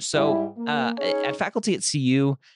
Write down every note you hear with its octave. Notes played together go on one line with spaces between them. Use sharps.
G#2 G3 E4
A#3
C#4 D#4 G#4 C#5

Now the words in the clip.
So uh, at faculty at CU,